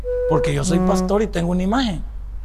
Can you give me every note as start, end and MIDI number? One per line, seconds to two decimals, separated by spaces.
0.05 0.47 71
0.63 1.06 54